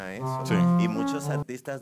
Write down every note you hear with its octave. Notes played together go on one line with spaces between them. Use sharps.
C3
F3
C#4
D3